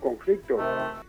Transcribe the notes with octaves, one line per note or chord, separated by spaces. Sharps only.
C3 D#3 A3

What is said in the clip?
conflicto